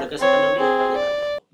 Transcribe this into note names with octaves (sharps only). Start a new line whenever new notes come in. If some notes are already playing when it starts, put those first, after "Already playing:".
C4 C#5
C4 G#4
D5